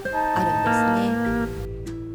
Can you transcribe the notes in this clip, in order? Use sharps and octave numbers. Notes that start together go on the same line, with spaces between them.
D#4 A5
A#3